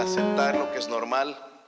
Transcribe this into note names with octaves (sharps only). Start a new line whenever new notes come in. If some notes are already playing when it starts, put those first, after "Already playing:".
Already playing: F#3
G#3
D4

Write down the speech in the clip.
aceptar lo que es normal.